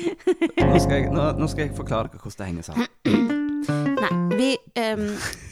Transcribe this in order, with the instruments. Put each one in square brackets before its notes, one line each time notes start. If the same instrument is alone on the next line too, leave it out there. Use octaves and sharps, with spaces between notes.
[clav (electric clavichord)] G1 C#3 F3
[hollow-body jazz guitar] A#3
D4
D3
C#4
C5
F3
B4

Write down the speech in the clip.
nå, skal jeg- nå, nå skal jeg forklare dere hvordan det henger sammen. Nei, vi, um,